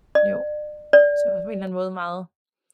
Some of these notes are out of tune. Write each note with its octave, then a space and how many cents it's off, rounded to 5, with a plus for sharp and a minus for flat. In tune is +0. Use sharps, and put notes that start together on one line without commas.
D5 +35
D5 -10